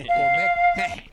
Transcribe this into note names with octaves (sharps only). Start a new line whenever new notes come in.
F5